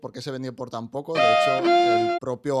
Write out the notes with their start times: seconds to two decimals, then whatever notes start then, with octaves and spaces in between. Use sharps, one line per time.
1.15 D#5 F5
1.62 F4 F5